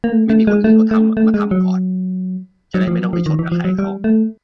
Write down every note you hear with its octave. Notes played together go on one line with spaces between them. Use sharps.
A#3
A3
A3
G#3
A3
A3
A3
G#3
F#3
F#3
F3
F#3
F3
D#3
E3
F3
F#3
G3
A3